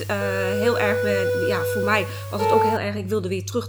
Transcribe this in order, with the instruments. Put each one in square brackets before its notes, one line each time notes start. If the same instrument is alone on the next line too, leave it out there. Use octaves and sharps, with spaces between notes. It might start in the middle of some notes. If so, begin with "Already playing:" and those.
[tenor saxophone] B4
C#5
[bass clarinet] A4 [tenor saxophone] A#4